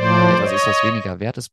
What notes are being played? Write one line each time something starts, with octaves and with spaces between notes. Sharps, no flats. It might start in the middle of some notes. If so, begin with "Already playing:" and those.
Already playing: A2 F3 C5 D5
C#5 D#5